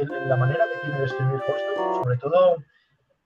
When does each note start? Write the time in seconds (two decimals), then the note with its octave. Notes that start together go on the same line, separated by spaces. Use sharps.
0.09 F4 C5
1.10 G4
1.39 D5
1.76 E3 F#3 F4